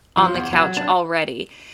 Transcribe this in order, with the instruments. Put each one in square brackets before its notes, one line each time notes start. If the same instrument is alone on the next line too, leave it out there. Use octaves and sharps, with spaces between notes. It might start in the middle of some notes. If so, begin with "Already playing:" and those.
[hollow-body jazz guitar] F3
E2
F#3
D4